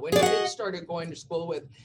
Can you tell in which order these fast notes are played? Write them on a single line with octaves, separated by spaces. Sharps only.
G#4 D5 F#4 F#5 D#5